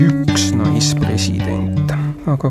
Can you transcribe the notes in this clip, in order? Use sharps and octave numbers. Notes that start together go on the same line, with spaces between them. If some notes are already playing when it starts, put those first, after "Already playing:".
Already playing: D3 C#4
F#2 D4
D3
F#2
F#2
D3